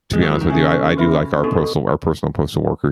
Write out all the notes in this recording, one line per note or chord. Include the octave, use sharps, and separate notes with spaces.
G#3
F#3
E3
D#3
C#3 A4 E5 G#5
F#4 B4 E5 B5
B2 D#4 F#4 A4